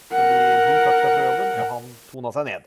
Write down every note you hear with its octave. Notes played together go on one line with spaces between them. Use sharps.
A#4 F#5